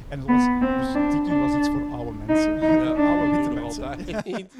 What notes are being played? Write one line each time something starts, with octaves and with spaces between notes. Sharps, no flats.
B3
C4
D4
D4
D#4
D#4
D4